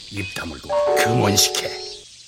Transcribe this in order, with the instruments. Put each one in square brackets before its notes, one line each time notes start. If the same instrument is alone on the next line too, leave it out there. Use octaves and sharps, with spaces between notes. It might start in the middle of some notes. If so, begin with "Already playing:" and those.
[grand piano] D#7
[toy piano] D5 C#6 [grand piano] G5 A#5
[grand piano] F#4 G#4 A4 [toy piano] A5 C6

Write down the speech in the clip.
입 다물고 금원식해